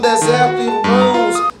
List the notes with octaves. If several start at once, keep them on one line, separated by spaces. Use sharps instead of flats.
A5
D#3
F#5
F#4
A5
G2
A#5
F4
D#6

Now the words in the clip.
deserto, irmãos,